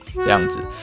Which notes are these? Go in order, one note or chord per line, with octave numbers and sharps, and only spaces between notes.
F#4